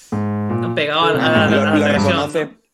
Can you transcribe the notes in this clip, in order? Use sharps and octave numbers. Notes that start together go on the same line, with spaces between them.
G#2
A#2
D3
C3
A#2
G#2
G#2
G2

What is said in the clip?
No, pegado a, a- a- a lo, la lo reconoces,